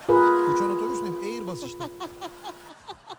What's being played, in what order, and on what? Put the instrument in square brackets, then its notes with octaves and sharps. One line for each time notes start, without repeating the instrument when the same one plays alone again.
[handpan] F4 G#4 A#4 B4